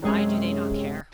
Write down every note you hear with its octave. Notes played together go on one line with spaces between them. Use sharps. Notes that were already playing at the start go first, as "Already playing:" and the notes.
F#2 C3 G#3 C#4